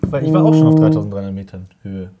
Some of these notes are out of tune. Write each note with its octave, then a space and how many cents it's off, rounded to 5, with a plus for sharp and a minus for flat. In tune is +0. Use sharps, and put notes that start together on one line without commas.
D#3 +15